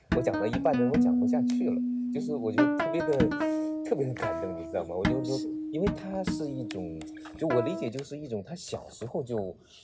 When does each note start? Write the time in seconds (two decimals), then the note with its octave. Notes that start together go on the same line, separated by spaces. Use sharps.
0.12 E4
0.33 D#4
0.53 C#4
0.73 B3
0.94 B3
2.58 D4
2.79 E4
3.00 D#4
3.20 D#4
3.31 D4
3.40 D#4
4.22 E4
5.05 D#4
5.87 D#4
6.27 D#4
7.50 E4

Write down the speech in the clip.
我讲到一半的时候，我讲不下去了，就是我就特别的特别的感动，你知道吗？我就说，因为他是一种，就我理解就是一种他小时候就